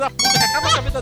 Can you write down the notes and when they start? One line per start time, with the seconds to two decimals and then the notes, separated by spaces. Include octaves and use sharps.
0.19 C#6
0.25 G5
0.30 C#6
0.35 G5
0.41 A5